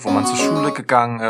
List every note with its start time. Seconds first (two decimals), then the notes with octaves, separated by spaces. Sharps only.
0.07 B3 C#4
0.24 F#4
0.39 G#3 C#4
0.56 C#4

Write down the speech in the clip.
wo man zur Schule gegangen